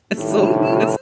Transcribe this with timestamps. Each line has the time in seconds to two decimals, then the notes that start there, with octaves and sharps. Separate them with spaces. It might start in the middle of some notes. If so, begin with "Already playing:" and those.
0.13 A3
0.18 A2 D#3 G3
0.30 D3 F3
0.42 C3 D#3
0.54 C3 D#3
0.66 D#3 G3